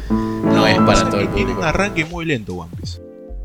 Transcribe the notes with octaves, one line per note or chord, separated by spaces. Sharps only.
A2
E3 A3 C#4
A2 E6
E6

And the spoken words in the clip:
No, es para todo que el Tiene público. un arranque muy lento One Piece.